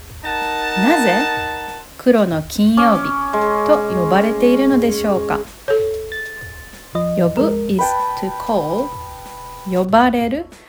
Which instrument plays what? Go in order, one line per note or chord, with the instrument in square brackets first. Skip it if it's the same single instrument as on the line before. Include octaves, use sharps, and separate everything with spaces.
[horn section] D#4 A#4 F#5 A5
[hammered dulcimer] C#4 D6
G#3
[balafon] A4 C#5
[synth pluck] A6
F3 D#5
G#3 A#4
[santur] B4 G5 A5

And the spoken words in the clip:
なぜ黒の金曜日と呼ばれているのでしょうか 呼ぶ is to call 呼ばれる